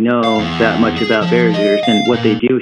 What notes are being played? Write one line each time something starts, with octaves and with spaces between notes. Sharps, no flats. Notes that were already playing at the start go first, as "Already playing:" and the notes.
F5
E2
G#4
F3
D#5
F5
A#2